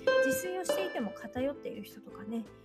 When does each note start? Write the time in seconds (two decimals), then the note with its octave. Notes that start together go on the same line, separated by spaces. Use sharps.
0.07 C5
0.69 D5